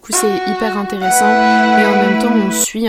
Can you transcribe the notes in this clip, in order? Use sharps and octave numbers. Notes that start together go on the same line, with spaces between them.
F#4
A3 E4 B4 F#5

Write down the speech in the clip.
coup, c'est hyper intéressant. Et en même temps, on suit